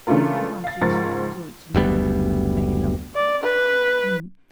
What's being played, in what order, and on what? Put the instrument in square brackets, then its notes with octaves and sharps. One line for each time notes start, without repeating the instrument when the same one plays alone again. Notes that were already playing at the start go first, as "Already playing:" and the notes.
[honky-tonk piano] C#3 E3 A3 D4 F4 A#4
F5 A6
C#2 G#2 F3 A#4 C#6 A6
[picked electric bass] F#1 D2 G3 B3
[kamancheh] D5
B4